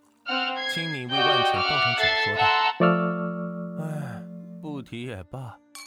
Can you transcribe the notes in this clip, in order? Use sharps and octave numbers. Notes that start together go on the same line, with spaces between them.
C4 F#5 F6
G#6 C7
F#4 G4 D5 D#5 G5 G6
E5 F#5 D6 F6
A4 E5 A6 C7
E5 F#5 A5 A#5 C6 E6
F3 A3 D5 C#6 E6 F6